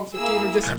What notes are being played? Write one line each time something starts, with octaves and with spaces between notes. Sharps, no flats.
A#3 E4 G#4 E6